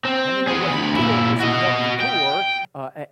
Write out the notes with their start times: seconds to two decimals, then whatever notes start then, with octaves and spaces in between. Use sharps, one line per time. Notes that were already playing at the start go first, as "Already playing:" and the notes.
0.05 C4
0.47 B3 G#4
0.72 D2 B5
0.95 A#2 E4
1.40 F#4 D#5
2.01 G5